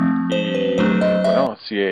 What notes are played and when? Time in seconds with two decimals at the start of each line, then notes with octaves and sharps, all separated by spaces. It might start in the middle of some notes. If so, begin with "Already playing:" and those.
Already playing: F3 A3 C4
0.32 C5
0.55 B4
0.78 F#3 A3 D4 C5
1.01 D#5
1.24 E5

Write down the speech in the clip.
y bueno, si,